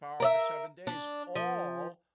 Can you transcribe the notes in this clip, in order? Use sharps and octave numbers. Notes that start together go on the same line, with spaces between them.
A#4 D5 E5
D4
F3